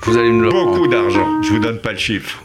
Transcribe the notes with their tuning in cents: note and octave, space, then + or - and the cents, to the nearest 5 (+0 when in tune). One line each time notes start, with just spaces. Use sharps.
F4 +15
D#4 +5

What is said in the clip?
Vous allez me le Beaucoup d'argent. Je vous donne pas le chiffre.